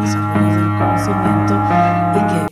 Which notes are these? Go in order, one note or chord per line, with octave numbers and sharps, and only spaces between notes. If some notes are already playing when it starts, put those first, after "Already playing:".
Already playing: G#2
G#2
A#1
G#2
F3
G#3